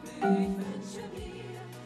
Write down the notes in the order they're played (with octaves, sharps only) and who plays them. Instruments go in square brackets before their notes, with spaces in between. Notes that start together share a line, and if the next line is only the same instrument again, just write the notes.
[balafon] F#3 G3 G4 G5